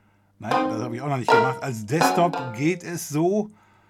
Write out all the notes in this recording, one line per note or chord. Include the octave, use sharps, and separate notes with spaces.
C4 D#4
A#4 E5 A#5
F#3 C#4 G#5
F3